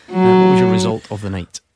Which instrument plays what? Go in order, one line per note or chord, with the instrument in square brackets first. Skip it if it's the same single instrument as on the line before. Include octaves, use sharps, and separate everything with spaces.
[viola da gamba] F#3